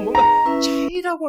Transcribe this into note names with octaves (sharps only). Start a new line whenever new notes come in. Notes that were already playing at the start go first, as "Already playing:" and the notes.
Already playing: D#4 G#4 B4 D#5
A#5
C#4 E4 B4 E5